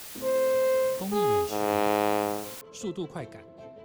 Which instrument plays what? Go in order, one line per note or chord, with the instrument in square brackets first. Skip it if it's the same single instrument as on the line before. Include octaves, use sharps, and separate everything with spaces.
[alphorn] C5
G#4
G#2